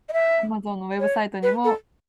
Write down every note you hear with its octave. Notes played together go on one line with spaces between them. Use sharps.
D#5
E5
C#5
B4
A4